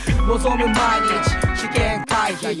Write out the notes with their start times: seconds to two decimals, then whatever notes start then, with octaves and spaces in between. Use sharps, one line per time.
0.18 E3 A3 C#4 C#6
0.47 G#5
0.51 A5
0.67 D#3 A3 C#4 F#5
0.79 E5
0.91 E5
1.04 F#4
1.16 F#3 A3 C#4 E4
1.32 F#4
1.48 F#4
1.64 C#3 E3 B3 G#4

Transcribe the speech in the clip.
望む毎日危険回避。